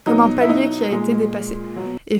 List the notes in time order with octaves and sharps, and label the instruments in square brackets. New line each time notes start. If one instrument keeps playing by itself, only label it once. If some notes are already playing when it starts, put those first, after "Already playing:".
[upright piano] B2 F#3 D#4
E4
D#4
A#2 G#3
B2 F#3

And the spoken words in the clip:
comme un palier qui a été dépassé. Et